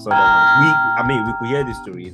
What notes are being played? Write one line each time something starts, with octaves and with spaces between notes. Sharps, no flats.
G5 A#5 F6 G#6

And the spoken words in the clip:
Southerners. We I mean we could hear the story